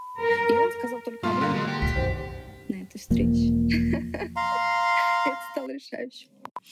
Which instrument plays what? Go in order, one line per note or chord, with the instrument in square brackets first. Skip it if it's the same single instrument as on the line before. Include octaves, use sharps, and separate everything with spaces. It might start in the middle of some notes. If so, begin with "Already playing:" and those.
[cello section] A#4
[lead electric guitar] G2 A#2 [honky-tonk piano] F4 [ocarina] C6
[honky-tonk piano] D3 A#3
[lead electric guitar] F#3 G#3
G4
[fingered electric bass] C#2 A#2 [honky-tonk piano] B6
[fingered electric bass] B1 F#2 D#3 [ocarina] C5
[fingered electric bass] E1 F3 A#3
[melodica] F5 A#5 C6